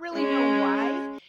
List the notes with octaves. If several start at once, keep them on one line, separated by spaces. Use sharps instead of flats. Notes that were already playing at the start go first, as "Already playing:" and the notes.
G#3 C#4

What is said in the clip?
really know why